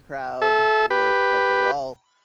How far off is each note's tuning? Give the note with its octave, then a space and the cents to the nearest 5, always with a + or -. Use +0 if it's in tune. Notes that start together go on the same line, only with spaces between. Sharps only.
A4 -30 E5 +0
G4 +5 B4 +0